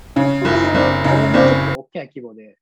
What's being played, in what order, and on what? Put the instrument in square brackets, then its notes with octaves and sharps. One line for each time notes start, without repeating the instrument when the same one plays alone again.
[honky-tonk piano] C#3 [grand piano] C#4
[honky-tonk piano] F#1 [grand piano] F4
[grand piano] E4
D#4
[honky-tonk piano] F#1 [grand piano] C4 D4
[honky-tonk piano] C#3 [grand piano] C#4 D#4
[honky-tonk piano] F#1 [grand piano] C4 D4